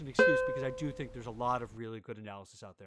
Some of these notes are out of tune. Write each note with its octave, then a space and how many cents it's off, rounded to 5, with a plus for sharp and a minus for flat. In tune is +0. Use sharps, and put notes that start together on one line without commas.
C5 -30